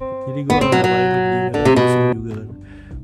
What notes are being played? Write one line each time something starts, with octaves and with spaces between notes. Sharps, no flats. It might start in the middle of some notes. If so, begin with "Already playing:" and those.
Already playing: C4
B3
C4
F#3
F#3
D3
C3
B2